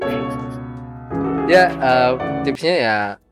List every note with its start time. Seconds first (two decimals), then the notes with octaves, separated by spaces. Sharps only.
0.01 C#2 B2 A4 C#5
1.10 C#2 C#3 E3 G#4
1.24 F#4 A4
1.38 G#4
1.52 C#5 E5
1.84 F#5
1.92 C#5 E5
2.20 D2 C#3 E3 D5 F#5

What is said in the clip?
Ya, eh, tipsnya ya